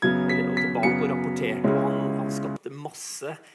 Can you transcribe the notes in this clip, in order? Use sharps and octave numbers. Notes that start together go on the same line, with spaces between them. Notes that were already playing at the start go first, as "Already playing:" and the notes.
F#2 C#3 F#3 B3 G#6
B6
B6
F#2 C#3 F#3 B3 C#7
C#2 C#3 G#3 C#4 E4